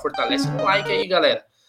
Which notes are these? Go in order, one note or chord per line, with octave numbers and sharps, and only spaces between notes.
G5
C#4
D3
D#5
F#6
A#4